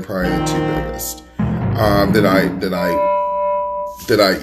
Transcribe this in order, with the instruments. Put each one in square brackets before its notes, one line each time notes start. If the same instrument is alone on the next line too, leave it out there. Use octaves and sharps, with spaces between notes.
[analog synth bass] A#1 [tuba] A#2 [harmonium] D#3 [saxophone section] C4
[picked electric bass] D#2 B2 E3 G#3
G#1 G#2 C3 F#3
E1 C2
E2
A#2 E3 G#3 A3
F3 C#4
[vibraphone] D5 B5